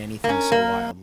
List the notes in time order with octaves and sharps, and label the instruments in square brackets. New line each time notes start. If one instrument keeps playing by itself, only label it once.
[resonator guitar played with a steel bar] A#3
[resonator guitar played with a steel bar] C#4 [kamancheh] A#4
[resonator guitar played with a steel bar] A#3